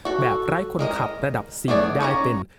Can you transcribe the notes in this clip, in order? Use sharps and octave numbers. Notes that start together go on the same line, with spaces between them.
F#4 A4
G#3 A#4 D#5
A3 B3 G#4 D5
C#4 C#5 F#5 A#5